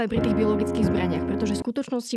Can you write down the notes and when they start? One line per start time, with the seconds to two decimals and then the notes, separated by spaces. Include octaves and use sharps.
0.16 F2 C#3 G#3
0.83 F2 C#3 G#3